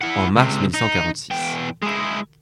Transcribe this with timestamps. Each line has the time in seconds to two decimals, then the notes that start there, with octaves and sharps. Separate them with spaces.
0.01 E4 F#5
0.36 C#2 C3
0.74 D#4
1.31 E2 G5
1.83 G#3 E4